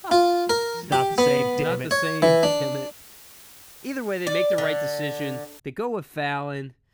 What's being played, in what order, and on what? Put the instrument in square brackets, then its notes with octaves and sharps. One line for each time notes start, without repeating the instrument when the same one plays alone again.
[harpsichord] F4
A#4
G4
B3
C#5
E3
D4
[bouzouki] D5
D3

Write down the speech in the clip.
it's not the same. Damn not it. the same, damn it. Either way, they make the right decision. They go with Fallon.